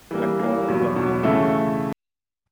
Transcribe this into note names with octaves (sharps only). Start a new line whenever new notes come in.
E3 G3 A#3
E3 G3 A#3
E2 B2 F#3
E2 B2 F#3
C#3 E3 A3 C#4 E4